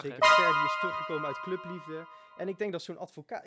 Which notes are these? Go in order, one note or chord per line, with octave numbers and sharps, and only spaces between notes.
D#5 B5 C6 D#6 F6